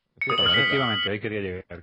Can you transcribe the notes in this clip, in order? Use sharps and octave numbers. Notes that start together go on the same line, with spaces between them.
C#7
D#6
F#7
F6
B6